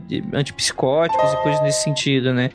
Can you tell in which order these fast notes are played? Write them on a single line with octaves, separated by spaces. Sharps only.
A5 C5 D#5